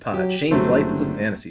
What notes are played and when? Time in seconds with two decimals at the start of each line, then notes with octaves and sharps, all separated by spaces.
0.14 F#3 G4
0.51 F#1 D3 F#3 G3 A3 C4 D4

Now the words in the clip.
pod, Shane's Life is a Fantasy